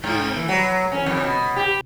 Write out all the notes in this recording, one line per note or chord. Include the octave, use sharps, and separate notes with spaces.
G#2
E3
F#3
C#4
F2
B2
G4